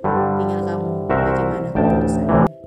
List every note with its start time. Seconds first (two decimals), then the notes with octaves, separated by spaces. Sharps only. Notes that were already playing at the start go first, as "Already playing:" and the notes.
0.04 G2 D3 G3
1.10 C2 F#4 A#4 C5 E5
1.75 A1 D2 G5 A5
2.29 D2 A2 C3 E3